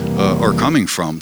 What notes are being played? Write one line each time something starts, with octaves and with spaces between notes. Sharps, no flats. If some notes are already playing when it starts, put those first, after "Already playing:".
Already playing: F2 C3 E3 G3 A#3
F#4